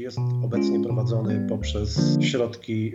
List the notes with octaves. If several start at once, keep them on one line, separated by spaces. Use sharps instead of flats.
B2
G#3 C#4 F4
B2
G3 B3
D2
D3 F3 A#3 D4